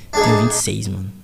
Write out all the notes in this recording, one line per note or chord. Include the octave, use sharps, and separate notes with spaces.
D4 D#4 G#4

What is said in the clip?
Tenho 26, mano.